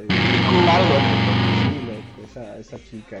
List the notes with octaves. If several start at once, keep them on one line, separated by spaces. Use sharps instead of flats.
F#2 A#2